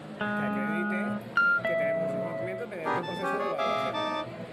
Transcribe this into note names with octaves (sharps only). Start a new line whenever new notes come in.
G#3
F6
E5
B3 D4 G4 G#4 A#4
A5
C#4 G4
G#4 C#5 D5
G#4 E5 F5 D6
D#4 A5 D6